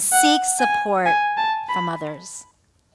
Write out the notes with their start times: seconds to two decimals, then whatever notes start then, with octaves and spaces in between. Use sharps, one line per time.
0.12 F#5
0.59 G#5
1.06 G#5
1.37 A5
1.69 B5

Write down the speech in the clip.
seek support from others.